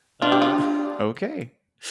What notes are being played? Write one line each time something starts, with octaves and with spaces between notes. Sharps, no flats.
D4 F4
G4
F4